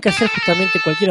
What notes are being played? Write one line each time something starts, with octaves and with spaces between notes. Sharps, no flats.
G4
G#4
A4
A#4
A4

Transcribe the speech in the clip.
que hacer justamente cualquier